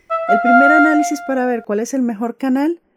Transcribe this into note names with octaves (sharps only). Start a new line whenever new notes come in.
E5
F5
F5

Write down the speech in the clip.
el primer análisis para ver cuál es el mejor canal